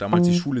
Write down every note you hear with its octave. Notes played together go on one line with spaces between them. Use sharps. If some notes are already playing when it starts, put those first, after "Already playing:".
F3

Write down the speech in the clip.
damals die Schule